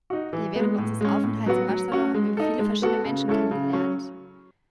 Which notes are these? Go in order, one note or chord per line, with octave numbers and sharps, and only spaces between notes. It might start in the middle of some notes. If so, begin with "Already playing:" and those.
D#4 F#4
E3
G#3 B3
A2
G#3 C#4
A2
F#3 B3 F#4
F#3
C#4 F#4
G#3
D#4 A4
G#3
B3 F#4 A4
C#3
G#3 C#4 E4 A4
C#3
F#3 C#4